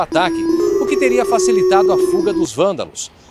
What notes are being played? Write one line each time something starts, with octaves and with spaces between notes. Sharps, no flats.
E4
F4
G#4
G4
F#4
G4
F#4
F#4
F4
E4